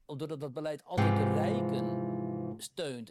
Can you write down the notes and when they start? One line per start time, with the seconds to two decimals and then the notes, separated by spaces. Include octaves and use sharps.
0.97 G#2 C3 E3 F3 G#3 G4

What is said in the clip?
doordat dat beleid altijd de rijken steunt